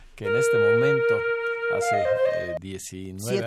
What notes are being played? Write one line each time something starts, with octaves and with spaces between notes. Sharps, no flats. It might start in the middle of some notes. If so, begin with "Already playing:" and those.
A#4
F5
D#5
C5
C5
D#5